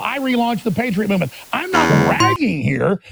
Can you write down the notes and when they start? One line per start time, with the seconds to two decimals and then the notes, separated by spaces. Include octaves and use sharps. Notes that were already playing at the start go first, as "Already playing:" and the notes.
1.74 E2
1.90 D3 F#3 G#3
2.20 A2 C6